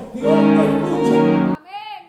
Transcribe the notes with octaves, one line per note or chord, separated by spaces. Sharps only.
D#3 G#3 C#4 A#4
A4
D#3 F#3 A#3 C#4 A#4